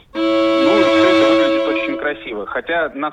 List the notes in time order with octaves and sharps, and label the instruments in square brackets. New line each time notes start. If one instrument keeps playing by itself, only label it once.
[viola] E4 C#5